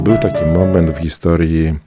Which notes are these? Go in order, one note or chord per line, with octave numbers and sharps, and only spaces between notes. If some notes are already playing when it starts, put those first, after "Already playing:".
Already playing: C#3 E3 G3
E5
D5
C#5